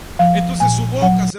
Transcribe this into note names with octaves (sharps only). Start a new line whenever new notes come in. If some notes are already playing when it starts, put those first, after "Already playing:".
F3 F5
A#2 G#5
F#3 F#5